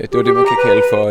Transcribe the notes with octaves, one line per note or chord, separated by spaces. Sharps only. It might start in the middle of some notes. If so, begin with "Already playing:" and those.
G4
G4
G4
A#5
B4